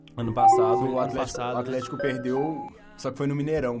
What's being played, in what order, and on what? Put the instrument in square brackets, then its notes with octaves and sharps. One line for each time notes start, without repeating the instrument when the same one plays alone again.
[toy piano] E4
G5
F#4
A#5
F5
B4
E6
C#5
G#5